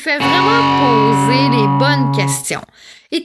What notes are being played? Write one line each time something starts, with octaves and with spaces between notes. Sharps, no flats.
C#3 F#4